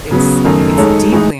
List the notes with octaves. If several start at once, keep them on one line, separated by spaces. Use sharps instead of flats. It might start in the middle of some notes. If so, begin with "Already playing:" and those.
C#3 F#3 B3
F#2 D#3 A3 D#4
G#3 D#4 A4 C#5
A2 E3 G#3 D#4